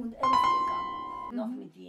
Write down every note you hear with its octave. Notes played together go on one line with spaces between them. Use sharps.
C6
B5
C6